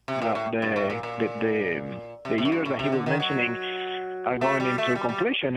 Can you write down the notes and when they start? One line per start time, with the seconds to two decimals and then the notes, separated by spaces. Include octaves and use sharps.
0.08 C3
0.22 A#2
0.35 A2
0.62 G2
0.76 A2
0.90 A#2
1.03 A#2
2.25 C3
2.38 C3
2.45 F#2
2.52 G2
2.65 A2
2.79 C3
2.92 D3
3.06 D#3
3.20 F#3
4.41 A3
4.60 G3
4.78 A3
4.95 G3
5.09 G3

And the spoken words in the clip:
that the the the the years that he was mentioning are going into completion.